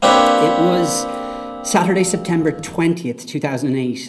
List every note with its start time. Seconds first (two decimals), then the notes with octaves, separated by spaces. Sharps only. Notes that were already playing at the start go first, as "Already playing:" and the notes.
0.02 A#3 C4 D4 G4 B4 C#5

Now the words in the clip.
It was Saturday, September 20th, 2008.